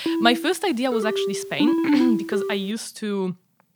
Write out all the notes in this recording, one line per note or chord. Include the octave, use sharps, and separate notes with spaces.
E4
A4
G4
D4
E4
E4
D4
E4
G4